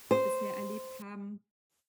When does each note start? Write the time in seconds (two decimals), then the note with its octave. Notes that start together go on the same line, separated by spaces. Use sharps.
0.11 C5